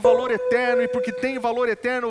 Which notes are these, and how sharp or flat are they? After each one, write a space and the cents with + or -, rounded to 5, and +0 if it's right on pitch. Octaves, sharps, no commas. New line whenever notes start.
B4 +25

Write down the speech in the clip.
valor eterno, e porque tem valor eterno,